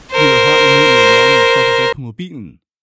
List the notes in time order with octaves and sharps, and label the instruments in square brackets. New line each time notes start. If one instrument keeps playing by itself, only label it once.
[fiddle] A#4 C5